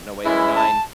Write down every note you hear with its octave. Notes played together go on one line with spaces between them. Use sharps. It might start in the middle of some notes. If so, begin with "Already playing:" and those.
E3 G#3 C#4 E4
A5